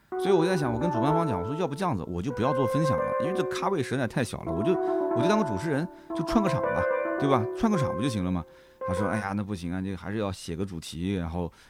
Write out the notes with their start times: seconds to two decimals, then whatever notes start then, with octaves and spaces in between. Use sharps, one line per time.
0.12 F#4
0.26 G4
0.40 B4
0.66 D4
0.81 D4
0.94 E4
1.07 A4
2.30 B4
2.43 C5
2.57 C5
2.70 C5
2.84 C5
2.98 B4 D5
3.11 C5
3.25 F#4
4.47 E4
4.61 E4
4.74 F#4
4.88 E4
5.00 D4
5.11 E4
5.20 D4
6.10 E4
6.28 E4
6.45 C5
6.63 B4 D5
6.77 C5
6.91 B4 D5
7.05 E4
7.18 F#4
7.73 C5
8.81 C5
8.97 B4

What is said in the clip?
所以我在想，我跟主办方讲，我说要不这样子，我就不要做分享了，因为这咖位实在太小了，我就我就当个主持人，就串个场吧，对吧？串个场不就行了吗？他说，哎呀，那不行啊，这个还是要写个主题，然后